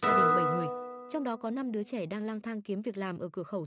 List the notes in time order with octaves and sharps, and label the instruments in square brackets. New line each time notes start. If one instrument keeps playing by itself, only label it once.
[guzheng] B3 E5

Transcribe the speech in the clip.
gia đình 7 người, trong đó có 5 đứa trẻ đang lang thang kiếm việc làm ở cửa khẩu